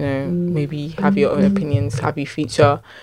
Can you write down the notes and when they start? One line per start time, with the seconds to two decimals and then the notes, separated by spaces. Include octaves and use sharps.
0.24 F3
0.98 G3
1.35 G3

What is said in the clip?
know maybe have your own opinions, have you feature,